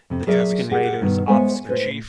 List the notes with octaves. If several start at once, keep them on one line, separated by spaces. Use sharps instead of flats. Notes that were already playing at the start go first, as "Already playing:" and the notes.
F2 C3
F#3 G#4 A#4 D5 E5
G4 G#4 F#5
G2 B2 D#3 B3
G#3 B3 C5 C#5 E5 G#5
B4 C5